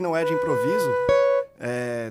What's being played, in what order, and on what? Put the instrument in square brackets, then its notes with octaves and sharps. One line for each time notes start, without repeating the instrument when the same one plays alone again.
[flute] B4
[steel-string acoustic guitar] C#5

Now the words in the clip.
não é de improviso, é,